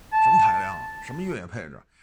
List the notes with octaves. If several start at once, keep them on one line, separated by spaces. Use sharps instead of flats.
A5